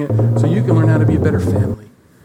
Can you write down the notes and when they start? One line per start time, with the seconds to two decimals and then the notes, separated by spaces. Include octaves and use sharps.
0.10 A2
0.19 A#2
0.36 A#2
0.44 B2
0.70 A#2
0.84 A#2
0.95 A2
1.08 F2
1.22 G2
1.34 F#2
1.47 G2
1.56 A2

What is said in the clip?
it, so you can learn how to be a better family.